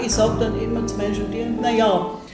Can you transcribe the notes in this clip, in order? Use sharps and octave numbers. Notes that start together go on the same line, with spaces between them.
D#1 A1 G3
A4